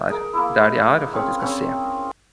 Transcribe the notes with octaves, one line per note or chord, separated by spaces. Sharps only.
G#4 A#4
A#3 E4
C4 C#4 G#4
C4 C#4